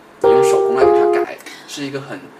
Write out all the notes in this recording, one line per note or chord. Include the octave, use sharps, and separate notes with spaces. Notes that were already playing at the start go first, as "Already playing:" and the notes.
G4 A#4
F4 G#4